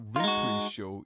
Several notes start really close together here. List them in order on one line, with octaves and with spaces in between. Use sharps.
F4 D#4 G#3 F#4